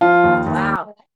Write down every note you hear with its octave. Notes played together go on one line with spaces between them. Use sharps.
F3 F4
D#2
D#2